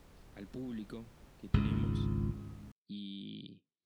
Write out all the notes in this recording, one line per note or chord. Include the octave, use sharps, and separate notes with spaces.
G#1 C#2 G#2